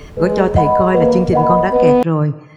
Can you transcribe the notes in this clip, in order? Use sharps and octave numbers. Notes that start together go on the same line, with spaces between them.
G#3 B4
D#5 F#5 B5
A#3 B4
D#5 F#5 B5
B3 B4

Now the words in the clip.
có cho thầy coi là chương trình con đã kẹt rồi